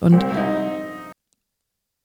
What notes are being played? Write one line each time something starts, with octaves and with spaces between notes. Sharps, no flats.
C2 C4
C2
D#4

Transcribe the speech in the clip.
Und